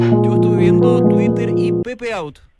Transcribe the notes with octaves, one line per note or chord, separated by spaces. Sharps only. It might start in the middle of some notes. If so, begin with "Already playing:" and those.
Already playing: A#2
G#3
F3
F3
B3
G#3
G#3
F3